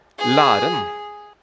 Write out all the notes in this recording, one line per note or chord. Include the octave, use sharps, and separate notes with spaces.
G#4